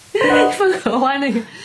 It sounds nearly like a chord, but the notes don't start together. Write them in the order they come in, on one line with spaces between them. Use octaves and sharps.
C5 D4 B4 F#5 D#5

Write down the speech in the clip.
风可欢那个，